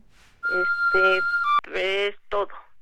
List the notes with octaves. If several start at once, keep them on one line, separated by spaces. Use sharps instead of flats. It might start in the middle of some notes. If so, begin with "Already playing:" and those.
F6
D6